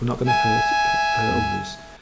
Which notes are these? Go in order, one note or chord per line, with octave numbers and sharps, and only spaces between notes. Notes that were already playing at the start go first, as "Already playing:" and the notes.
E5 G#5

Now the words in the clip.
We're not going to hurt hurt Mm. others.